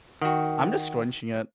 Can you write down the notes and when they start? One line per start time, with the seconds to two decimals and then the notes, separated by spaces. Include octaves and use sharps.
0.22 D#3 F#4 F#5 G5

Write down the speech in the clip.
I'm just scrunching it.